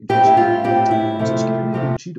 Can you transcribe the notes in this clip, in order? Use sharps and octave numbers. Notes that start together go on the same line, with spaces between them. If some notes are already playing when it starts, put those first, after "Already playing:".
A2 G3 C4 G4
E4
F4
A2 G3 C4 G4
E4
C3 F3 A3
C3 F3 A3